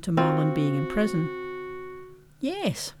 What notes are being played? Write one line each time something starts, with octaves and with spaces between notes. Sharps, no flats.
C4 F4 F#4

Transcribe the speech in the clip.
to Marlon being in prison? Yes,